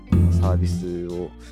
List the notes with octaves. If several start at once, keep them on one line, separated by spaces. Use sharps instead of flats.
F2 E3